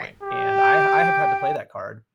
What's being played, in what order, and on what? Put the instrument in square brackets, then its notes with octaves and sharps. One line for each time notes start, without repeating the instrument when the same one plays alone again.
[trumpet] G4
[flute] G5